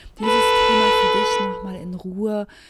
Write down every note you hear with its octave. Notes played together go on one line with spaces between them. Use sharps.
A4 B4